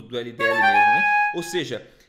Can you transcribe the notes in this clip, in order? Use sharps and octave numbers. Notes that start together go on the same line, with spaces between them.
C#5
A5
G5
G#5